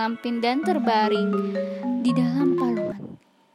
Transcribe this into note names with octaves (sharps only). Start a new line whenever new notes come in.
G#3
A3
G#4
G3
G4
C#5
B3
E3
F4
C6
D#5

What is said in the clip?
lampin dan terbaring di dalam palungan.